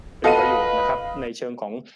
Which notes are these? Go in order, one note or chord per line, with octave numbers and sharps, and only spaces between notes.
F4 F#4 A4 B4 D#5 F5 D#7